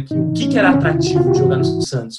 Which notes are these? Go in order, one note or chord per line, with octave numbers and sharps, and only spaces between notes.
A2 E3 D#4
C#4
C4
C#4
C4
E2 C3 D#3 C#4
F4
E4
F#4
F4
G4
G#2 E3 F#4
E4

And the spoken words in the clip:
Que, o que, que era atrativo de jogar no Santos?